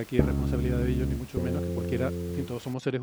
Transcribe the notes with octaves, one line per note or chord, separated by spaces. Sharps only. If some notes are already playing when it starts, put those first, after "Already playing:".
C#2
F2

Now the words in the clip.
aquí es responsabilidad de ellos, ni mucho menos que cualquiera, en fin, todos somos seres